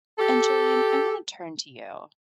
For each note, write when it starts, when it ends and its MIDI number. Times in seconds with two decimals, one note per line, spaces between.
0.18 1.14 67
0.18 1.14 69